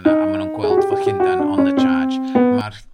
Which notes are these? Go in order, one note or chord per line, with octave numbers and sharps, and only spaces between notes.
D#4
G#4
F#4
G4
G4
G4
F#4
D4
C#4
C4
B3